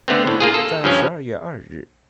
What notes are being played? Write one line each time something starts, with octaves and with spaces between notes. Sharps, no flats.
D3 A3 B3 C4
A2
A#3 F4 G#4
A4
G2 F3 C#4